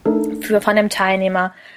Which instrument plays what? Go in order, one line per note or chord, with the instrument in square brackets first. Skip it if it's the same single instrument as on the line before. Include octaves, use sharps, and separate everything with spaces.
[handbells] A3 D4 D#4 A4 A#4